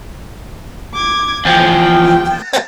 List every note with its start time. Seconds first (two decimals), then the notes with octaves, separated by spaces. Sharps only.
0.94 D6 G#6
1.45 E2 F3 G5